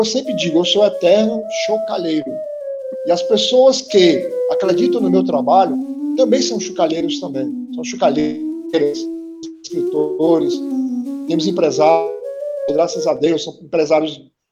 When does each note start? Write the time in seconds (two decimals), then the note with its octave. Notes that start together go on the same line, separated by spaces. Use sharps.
0.25 D#5
0.42 C#5
0.59 C5
0.76 C#5
0.93 C#5
1.09 D5
1.26 D#5
1.43 E5
2.27 D#5
2.44 D5
2.61 C#5
2.78 C#5
2.82 C5
3.89 D#5
3.99 D5
4.09 C#5
4.20 C5
4.30 B4
4.64 F4
4.98 C4
5.31 B3
5.65 C4
5.81 C#4
5.99 D4
6.16 D#4
6.32 F4
6.55 F#4
6.78 E4
7.00 D4
7.18 C#4
7.34 D4
7.51 B3
7.68 C4
7.71 B3
8.02 B3
8.35 D#4
8.52 E4
8.69 E4
8.85 E4
9.70 F4
9.87 F#4
9.96 G4
10.04 F#4
10.21 F#4
10.38 F4
10.54 C#4
10.71 C4
10.89 B3
11.05 C#4
11.28 D#4
11.50 F4
11.73 G4
11.89 G#4
12.07 B4
12.23 C#5
12.41 D5
12.57 C#5
12.75 C5
12.91 A#4